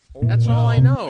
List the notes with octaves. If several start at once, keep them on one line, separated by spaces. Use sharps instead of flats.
A#2
A#2
C3